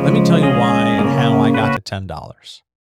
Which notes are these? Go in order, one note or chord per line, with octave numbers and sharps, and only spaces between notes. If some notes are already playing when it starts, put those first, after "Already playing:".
Already playing: C#3 F3 G#3
G#3 C#4 G#4 D#5
C#3 F3 A#3
C#4 F#4 B4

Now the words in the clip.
Let me tell you why and how I got to $10.